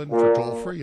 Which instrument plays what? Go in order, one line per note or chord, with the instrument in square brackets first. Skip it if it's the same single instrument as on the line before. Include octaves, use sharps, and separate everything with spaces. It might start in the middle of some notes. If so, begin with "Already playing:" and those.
[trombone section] A#2